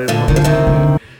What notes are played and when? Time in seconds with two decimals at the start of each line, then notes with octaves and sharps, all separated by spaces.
0.08 A#2 D3
0.28 D3 D#3
0.36 F3
0.44 C3 D#3
0.67 D3